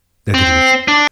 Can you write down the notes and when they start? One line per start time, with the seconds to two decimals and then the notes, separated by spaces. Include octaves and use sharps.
0.34 C4
0.88 D4